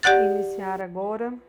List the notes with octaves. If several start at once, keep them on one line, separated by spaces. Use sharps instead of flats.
G4 D5 F#5 F#6 A6